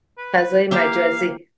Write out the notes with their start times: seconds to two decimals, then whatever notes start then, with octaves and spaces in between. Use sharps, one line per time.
0.18 B4
0.71 A#3 G4 E5 F5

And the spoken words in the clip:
فضای مجازی.